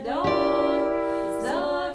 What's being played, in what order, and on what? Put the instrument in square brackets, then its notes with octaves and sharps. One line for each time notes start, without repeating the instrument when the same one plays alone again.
[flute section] E4 A#4 [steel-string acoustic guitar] G4 D5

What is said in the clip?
дал, за